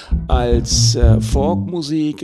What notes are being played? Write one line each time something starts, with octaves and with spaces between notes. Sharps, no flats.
E3
C3
C3
A#2
A2
G2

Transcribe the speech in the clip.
als äh, Folkmusik.